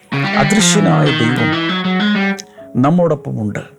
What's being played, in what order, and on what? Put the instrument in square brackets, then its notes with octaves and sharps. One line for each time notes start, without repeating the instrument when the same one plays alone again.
[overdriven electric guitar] C#3
G3
G#3
G3
F3
E3
D#3
D3
D#3
D3
D#3
E3
F#3
F#3
G#3
G3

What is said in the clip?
അദൃശ്യനായ ദൈവം നമ്മോടൊപ്പമുണ്ട്.